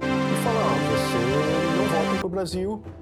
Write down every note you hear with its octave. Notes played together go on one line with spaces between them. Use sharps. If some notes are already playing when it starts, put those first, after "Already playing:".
Already playing: D3 G3 C4 C5
D5
D5